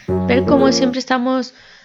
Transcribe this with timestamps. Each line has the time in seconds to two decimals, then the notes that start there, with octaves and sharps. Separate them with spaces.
0.08 F#2 F#4
0.33 F#4
0.46 F3 A#3 C#4
0.58 G#4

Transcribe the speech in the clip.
ver cómo siempre estamos